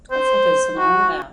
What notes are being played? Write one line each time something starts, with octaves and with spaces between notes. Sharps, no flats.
C5
F#4